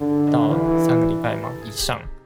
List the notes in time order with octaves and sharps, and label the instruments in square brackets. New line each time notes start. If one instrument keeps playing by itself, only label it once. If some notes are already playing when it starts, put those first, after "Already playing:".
Already playing: [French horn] D3
E3